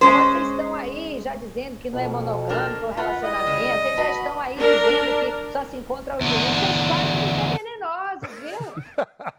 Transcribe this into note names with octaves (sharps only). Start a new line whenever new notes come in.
G#3 C#4 C5
F2 B2
A#3 D4 A#4
F4 B4 F#5
G3 G#3 E4 D#5
C#3
F#4 B4 A5 B5
D4 A#4
E2 D3